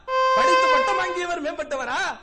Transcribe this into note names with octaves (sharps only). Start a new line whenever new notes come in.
C5